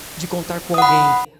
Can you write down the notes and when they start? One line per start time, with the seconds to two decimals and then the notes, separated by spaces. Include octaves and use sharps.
0.74 D#6
0.78 F#5
0.82 B5